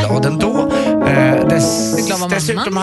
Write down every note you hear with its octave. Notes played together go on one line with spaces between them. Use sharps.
E3 G#3
D#3
A3 C4
D#3 C#4
A3 C4 C#4
A2 D#4
F#3 A3 C4 C#4
A2 D#4
F#3 A3 C4
A2 E4
E3 A3
A2
E3 A3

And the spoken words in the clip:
glad ändå. Eh, dess, glad var dessutom mamman?